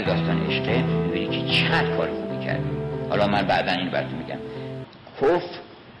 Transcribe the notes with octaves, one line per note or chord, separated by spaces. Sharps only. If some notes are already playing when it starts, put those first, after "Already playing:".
E2
G3
C3
E2
A3
E3
C3
E2
A4
E4
G3
C3
D2
A3
C3
D2
C4
G3
C3
C2
C2
A3
C3